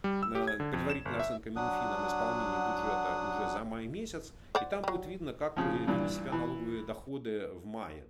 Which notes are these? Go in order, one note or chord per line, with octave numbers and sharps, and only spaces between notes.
G3
E6
G4
G#6
D3
F2
E7
G1
E5
F#3 D4 F#5 D#6
C5 D5 F#5
F#3 G3
C#3 F3
G2 A#2 E3
E3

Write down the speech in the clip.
предварительная оценка Минфином исполнения бюджета уже за май месяц, и там будет видно, как вели себя налоговые доходы в мае.